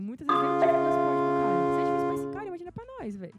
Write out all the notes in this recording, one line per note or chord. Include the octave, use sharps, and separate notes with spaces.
C#3 F4 D#6
E5